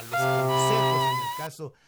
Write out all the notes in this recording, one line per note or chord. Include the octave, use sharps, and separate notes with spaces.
C3 F5
B5